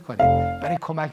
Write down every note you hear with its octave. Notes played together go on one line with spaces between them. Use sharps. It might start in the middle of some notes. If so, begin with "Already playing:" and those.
F1 F5